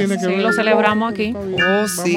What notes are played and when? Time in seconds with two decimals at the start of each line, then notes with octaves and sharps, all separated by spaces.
0.16 F5
0.48 E4 G#4 F6 A6
0.70 A#4 C#5 E5 G#5 A5
0.91 A#6
1.58 D#6 F#6 G#6 A6 D7 F7